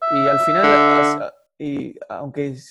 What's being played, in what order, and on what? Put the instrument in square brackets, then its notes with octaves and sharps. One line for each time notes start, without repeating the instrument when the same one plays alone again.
[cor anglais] E5
[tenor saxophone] D3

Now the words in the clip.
Y al final, y aunque